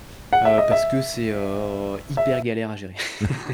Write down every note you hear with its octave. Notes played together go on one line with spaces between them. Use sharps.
F#5
E5
D#5
E5
E5